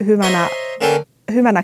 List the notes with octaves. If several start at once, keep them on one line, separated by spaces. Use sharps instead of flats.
C5 C#5 D#5 E5 A#5 C6
D3 A#3 C#4 A4 B4 G5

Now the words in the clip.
hyvänä, hyvänä